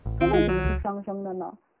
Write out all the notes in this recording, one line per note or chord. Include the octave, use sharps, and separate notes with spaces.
A1
B1 D#3 C4 D7
G#3 F4
F#3
C#2